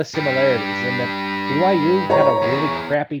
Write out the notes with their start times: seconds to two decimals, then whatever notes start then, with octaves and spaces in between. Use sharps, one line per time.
0.14 G2 G3
2.10 C#5 A#5
2.42 E2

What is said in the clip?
of similarities in that BYU had a really crappy